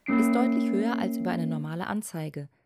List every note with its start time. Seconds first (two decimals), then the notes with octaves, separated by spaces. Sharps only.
0.06 A#3 C#4 C7 D7